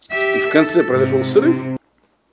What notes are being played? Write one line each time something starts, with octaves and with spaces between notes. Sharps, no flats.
G4 E5
A4
G#2 C3
C3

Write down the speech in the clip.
и в конце произошел срыв,